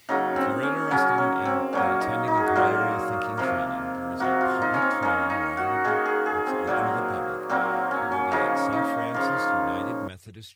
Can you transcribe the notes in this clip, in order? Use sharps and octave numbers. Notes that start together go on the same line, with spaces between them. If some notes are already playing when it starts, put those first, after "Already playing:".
C#3 F#3 A#3 D#4
C4
C#4
C#3 F#3 A#3 C#4
C#4
C4
A#2 F#3 A#3 C#4
D#4
D#4
G#4
F#4
A#2 F#3 A#3 F4
C3 F3 A#3
C3 F3 A#3 F#4
F4
D#4
C#4
C4
D#3 A#3 C#4
D#4
F#4
D#3 A#3 G#4
G#4
G#4
C4
A#2 F#3 A#3
A#2 F#3 A#3 C4
C#4
C#4
C#3 F3 A#3 D#4
D#4
C#3 F3 A#3 F4